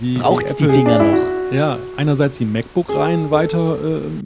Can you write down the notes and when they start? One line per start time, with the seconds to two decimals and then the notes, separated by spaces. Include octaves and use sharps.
0.25 G#4
0.69 G#4
0.86 D4
1.00 E4
1.13 F#4
2.89 G#4
3.33 A4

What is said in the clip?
Wie braucht die Dinger noch? Ja, einerseits die MacBook-Reihen weiter äh,